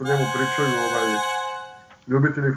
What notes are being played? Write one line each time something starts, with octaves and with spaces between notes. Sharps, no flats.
C5 F#5 G#5